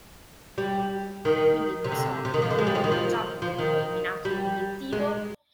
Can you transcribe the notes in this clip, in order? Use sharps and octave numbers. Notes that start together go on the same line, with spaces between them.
G3
D#3
C3
D3
C3
D#3
F3
D3
G#3
G3
F3
D#3
F3
F3
D#3
G3
G#3